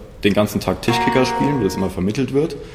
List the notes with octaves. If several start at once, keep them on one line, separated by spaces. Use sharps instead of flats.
A#3 F#4